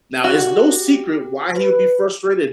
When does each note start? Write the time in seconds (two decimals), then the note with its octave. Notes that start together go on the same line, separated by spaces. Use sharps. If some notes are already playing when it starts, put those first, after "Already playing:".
0.24 F#4 G4
1.55 B4